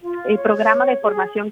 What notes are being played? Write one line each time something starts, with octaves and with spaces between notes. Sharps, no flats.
F4
C#5
C#5
G#4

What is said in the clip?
el programa de formación